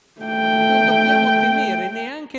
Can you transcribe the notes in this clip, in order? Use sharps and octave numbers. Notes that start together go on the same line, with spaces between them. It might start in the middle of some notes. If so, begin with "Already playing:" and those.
A3 G5